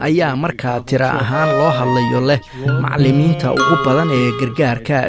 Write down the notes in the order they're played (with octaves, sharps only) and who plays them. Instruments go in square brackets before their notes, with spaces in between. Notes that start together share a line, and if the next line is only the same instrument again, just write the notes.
[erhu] D#5
A#5
[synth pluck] C3 F6
[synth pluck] D3 [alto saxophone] F3
[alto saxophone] G#4 [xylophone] C#6 F6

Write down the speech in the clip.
ayaa markaa tira ahaan loo hadlayo leh macalimiinta ugu badan ee gargaarka